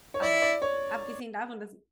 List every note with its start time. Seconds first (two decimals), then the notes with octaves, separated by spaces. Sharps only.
0.14 C#5
0.21 E4 D5
0.42 D5
0.62 C#5